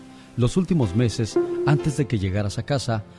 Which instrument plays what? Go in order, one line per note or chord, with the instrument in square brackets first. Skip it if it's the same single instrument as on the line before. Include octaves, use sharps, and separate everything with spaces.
[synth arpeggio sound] F4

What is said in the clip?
Los últimos meses, antes de que llegaras a casa,